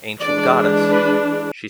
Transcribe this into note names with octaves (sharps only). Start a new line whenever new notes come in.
E3 G#3 D4 D5
B4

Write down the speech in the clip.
ancient goddess, she